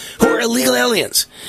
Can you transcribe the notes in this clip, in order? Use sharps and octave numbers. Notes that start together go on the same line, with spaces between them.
F3 A3 D#4 A#4
C3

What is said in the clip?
who are illegal aliens.